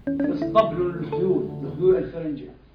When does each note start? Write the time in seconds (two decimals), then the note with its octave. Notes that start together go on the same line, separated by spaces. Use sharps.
0.07 E2 C#4
0.20 C#4
0.24 A3 D4
0.41 D3 E4
0.59 A3
0.77 C#4
0.94 A3
1.12 D3 A4
1.30 A3
1.48 D3
1.65 E2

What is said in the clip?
اسطبل الخيول الخيول الفرنجة.